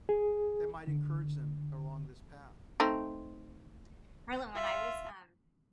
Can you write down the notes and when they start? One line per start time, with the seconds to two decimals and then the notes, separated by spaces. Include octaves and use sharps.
0.09 G#4
0.87 D3
2.80 A3 C4 D#4
4.54 F4 E5